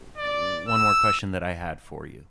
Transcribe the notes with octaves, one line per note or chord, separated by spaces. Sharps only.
D5
E6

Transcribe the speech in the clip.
one more question that I had for you.